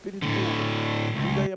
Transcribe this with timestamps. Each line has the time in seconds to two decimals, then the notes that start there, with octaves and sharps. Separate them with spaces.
0.22 A2 D3
1.16 C#2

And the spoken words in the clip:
перед Богом. Когда я